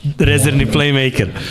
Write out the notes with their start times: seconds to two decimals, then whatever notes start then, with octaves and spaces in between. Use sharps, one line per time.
0.24 G#2
0.59 A2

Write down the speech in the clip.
rezervni playmaker.